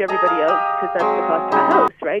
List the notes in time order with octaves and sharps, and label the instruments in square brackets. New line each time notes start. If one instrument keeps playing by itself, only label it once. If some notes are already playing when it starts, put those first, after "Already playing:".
[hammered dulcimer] G#4 A4 D#5 A#5
F5 A#5
G4 D#5
F#3 G#3 C4
C#3 G3 D#4
B3 D#4 F#4